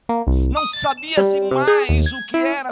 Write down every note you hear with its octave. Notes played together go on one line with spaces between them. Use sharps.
A#3
C2
D#6
A6
E7
G3
C3
G#4
D#2
G#6
E4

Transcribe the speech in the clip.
Não sabia-se mais o que era